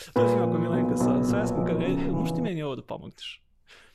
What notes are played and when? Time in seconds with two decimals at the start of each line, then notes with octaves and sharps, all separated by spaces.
0.16 A#2 B4
0.44 F3
0.73 B1
1.00 B1
1.28 A#2
1.56 F3
1.85 C#3
2.13 E3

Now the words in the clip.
To je ako Milenka sa sveskom, kaže, e, možeš ti meni ovo da pomogneš?